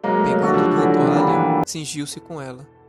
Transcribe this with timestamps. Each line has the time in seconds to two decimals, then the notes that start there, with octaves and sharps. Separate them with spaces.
0.04 F#3 G#3 A#3
0.18 A3
0.29 F#3 G#3
0.41 D4 F#4 A4
0.54 F3 G3
0.78 D3 E3 F#3
1.03 D#3
1.15 G3 A#3 D4
1.28 E3